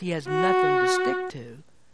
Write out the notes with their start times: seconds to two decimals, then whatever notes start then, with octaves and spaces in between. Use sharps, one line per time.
0.28 F#4